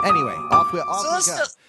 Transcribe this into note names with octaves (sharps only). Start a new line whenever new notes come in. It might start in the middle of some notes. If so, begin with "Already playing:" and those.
Already playing: D6
D#6
D6